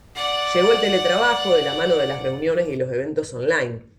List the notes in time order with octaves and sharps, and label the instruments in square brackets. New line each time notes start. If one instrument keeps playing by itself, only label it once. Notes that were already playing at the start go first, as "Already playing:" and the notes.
[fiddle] D5 F#5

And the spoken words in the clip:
Llegó el teletrabajo de la mano de las reuniones y los eventos online.